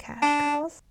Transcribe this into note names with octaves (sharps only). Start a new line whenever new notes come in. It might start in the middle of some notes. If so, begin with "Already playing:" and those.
D4